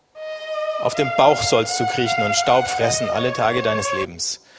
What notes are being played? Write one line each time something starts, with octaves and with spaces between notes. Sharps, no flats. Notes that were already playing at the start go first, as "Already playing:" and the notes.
D#5
F5
F5
F#5
F5
F#5
D#5
C#5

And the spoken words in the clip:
Auf dem Bauch sollst du kriechen und Staub fressen alle Tage deines Lebens.